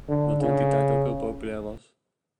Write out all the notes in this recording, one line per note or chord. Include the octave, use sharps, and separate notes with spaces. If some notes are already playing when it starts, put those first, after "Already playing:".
D3
C#3